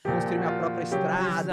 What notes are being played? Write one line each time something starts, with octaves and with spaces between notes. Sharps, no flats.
A#2 F3 G4
F#4
F4
C#3 F#3 G4